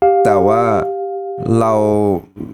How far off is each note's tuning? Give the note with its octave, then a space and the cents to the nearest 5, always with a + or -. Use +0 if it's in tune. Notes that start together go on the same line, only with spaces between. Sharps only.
G4 +0 F5 +15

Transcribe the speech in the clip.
แต่ว่าเรา